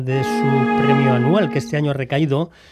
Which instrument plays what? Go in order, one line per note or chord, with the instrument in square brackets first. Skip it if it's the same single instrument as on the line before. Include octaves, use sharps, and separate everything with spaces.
[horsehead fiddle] A#3 G#4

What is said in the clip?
de su premio anual, que este año ha recaído